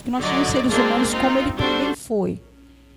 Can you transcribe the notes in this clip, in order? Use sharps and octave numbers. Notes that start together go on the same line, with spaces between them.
D3 F#3 F#4 D5 D#5
G#3 A#3 C4 D4 F4 G#4
C4 D#4 F4
G3 D4 F#4 A4 C5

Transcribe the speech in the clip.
que nós somos seres humanos como ele também foi.